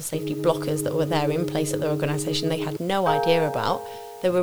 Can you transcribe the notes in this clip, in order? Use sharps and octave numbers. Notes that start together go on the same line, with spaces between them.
D3 D#4 G#4
G#4 A#4 F5 G#5 A#5 G6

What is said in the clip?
safety blockers that were there in place at their organisation, they had no idea about. They were